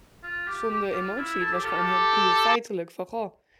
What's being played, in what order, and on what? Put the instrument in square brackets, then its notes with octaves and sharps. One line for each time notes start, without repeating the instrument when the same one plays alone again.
[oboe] F4
G4
G4
F4
E4
A4
G4
[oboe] F4 [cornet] A4
[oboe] G4